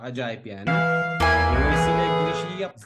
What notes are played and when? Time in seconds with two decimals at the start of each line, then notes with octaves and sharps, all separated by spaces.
0.67 E3 F5
1.20 E2 A#3 E4 G#5
1.52 C2 B2
1.71 A2 E3 B3 G#4